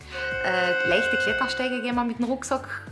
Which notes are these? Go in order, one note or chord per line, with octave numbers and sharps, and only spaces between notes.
C5 F#5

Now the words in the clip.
Äh, leichte Klettersteige gehen wir mit dem Rucksack.